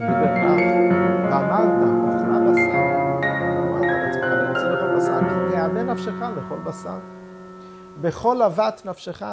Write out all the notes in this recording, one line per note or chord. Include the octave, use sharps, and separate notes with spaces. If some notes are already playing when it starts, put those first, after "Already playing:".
Already playing: A#3 C#7
F#2
F#2
C7
F3
A#3 C#7
F3
F#2
F#2
G#3
G#3
F3
A#2
A#2
G#3
A#2
F3
F2 C7
C#3
C#3
C#3
G#3 A#6
F2
F2
F3
A#6
C4 G#6
C3
C4 F#6
C4
C4 F6
C3
F3
C3
F#2